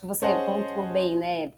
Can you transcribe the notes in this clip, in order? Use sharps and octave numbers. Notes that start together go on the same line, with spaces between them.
C#4 G#4 C5 D#5 F#5 A5